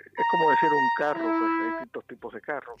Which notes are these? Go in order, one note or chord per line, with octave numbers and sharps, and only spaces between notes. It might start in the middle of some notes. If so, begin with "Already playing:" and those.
A#5
E4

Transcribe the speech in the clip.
es como decir un carro, pues hay distintos tipos de carros.